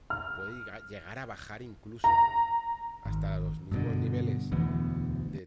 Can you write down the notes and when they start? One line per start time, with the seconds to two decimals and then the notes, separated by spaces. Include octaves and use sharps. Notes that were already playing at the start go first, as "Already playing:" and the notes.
0.10 F6
2.04 A#5
3.06 G#1
3.72 G2 B2 D3
4.52 E1 D2 E3 B3